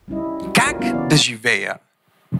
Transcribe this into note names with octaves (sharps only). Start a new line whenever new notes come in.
G3 C#4 E4 D#5
G3 F#4
A#3 F4 F#4 A#4 C#5
G3 B3 C#4 E4 F#4 F5
D#3 G3 D5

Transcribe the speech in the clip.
Как да живея